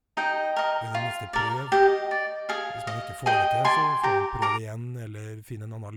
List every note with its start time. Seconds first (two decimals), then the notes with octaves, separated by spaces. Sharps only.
0.17 D#4 D#5 G5
0.56 A#4 D#5
0.95 F4
1.33 A#4 D5
1.72 G4 D#5
2.11 D5
2.49 G#4 F5
2.87 D#5
3.26 G#4 D#5 G5
3.65 D5 G#5 C6
4.03 G4 A#5 D6
4.42 A#4 A#5 D6